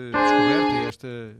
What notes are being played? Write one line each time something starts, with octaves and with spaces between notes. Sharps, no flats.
D4 G#4 C5